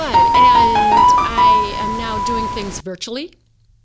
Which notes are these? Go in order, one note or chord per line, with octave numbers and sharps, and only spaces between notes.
A#5
B5
A#5
G#5
A#5
B5
D6
B5